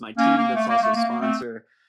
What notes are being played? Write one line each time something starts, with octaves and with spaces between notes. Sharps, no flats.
A#3 C#4
A#3
A3
A#3
A3
A#3
A#3
A3 C4